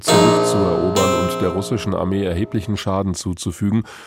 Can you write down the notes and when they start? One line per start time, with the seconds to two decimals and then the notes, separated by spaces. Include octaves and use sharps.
0.08 A#1 A#2 F3 D#4
0.96 C4